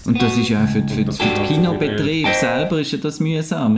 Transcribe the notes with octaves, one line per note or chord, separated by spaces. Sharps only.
B3 F#4
C#2
D4 F#4 G4 A4
C5 D#5 G5 A5